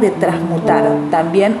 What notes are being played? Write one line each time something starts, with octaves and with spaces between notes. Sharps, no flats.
E3
D3 A3
E4